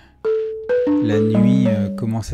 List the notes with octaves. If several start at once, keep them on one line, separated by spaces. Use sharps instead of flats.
A4
B4
D4
A4
G3
C#5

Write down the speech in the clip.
la nuit commence